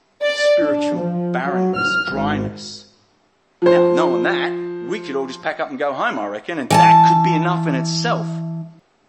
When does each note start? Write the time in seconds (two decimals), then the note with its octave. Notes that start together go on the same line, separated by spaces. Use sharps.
0.22 D5
0.63 D4
0.97 F3
1.42 F#3
1.78 F6
2.11 G#1
3.62 F3 C5
6.70 E3 G#5 A5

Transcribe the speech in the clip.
spiritual barrenness, dryness. Now, knowing that, we could all just pack up and go home, I reckon, and that could be enough in itself.